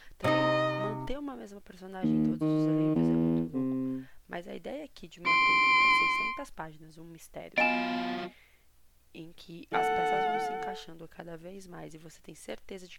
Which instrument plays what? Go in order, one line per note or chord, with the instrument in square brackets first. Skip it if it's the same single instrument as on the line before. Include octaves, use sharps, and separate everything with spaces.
[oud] C3 D#4 [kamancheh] D#5
[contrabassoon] D#2
D#3
E2
C3
[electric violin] C6 D7
[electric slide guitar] F#3 F4 F5 [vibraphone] B3 [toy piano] D#5 G#5 [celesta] D7 E7
[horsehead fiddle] A4 F#5